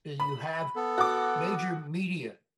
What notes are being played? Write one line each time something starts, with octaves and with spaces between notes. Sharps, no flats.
B5
B3 A4
F#4 D6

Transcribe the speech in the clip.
You have major media